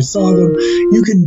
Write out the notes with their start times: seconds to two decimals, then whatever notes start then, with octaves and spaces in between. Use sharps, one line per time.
0.15 D#4 A#4
0.55 F4